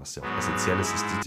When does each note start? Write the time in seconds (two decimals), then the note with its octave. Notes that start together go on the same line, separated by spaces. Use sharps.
0.21 G#2 F#3 B3
0.81 G#2 G#3 E4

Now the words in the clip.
was ja auch essentiell ist, ist